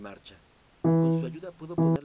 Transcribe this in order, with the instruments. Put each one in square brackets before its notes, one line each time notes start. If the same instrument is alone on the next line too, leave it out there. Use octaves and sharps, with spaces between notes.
[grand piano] E3
E3